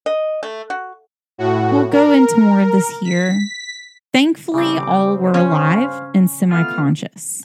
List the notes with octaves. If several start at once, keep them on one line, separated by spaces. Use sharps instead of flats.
D#5
A3
F#4
A2 F#4
A#4
B6
A1 C#3 G3 C4 D6
G2 C5
C#4 F5
A3 B3 F4 F6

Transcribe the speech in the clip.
We'll go into more of this here. Thankfully, all were alive and semi conscious.